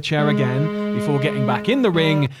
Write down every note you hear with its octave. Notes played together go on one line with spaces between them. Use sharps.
G#3
G3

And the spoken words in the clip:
chair again before getting back in the ring